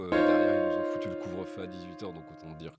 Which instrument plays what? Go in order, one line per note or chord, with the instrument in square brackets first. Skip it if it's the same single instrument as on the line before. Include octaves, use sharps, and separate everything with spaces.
[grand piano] D#4 F4 C5 C#5 D#5